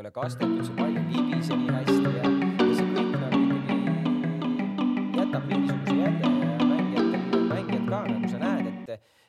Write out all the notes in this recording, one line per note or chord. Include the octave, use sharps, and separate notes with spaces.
B2
F#3 A#3 E4
B2
F#3 A#3 E4
E3
B3 D4
E3
B3 D4
C#3
G3 C#4 G4
C#3
G3 C#4 G4
F#3
A#3 D4 F#4
F#3
A#3 D4 F#4
C#3
G3 A#3 C#4
C#3
G3 A#3 C#4
E3
B3 D4
E3
B3 D4
G3
B3 D4
G3
B3 D4
C#3
G3 C#4
C#3
G3 C#4
E3
B3 D4
E3
B3 D4
F#3
A#3 E4 G4
F#3
A#3 E4 G4
A#2
G3 A#3
A#2
G3 A#3
F#3
A#3 C#4
F#3